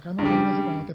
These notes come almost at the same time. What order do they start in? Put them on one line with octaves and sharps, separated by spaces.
G2 C#3 G3